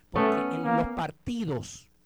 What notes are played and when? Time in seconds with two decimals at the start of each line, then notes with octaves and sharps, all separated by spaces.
0.15 A3 B3 C#4
0.64 A#3